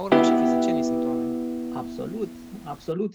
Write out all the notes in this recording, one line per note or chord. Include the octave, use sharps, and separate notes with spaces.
B3 E4 G4